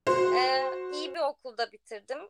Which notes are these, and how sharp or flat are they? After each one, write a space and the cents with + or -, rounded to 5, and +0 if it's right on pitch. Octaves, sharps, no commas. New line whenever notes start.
F#4 -10 C5 +0